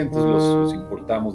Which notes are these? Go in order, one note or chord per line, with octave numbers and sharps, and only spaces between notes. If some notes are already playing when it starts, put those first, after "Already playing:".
D#3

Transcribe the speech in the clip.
entonces los, importamos